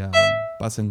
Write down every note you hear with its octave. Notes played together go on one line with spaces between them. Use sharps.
E5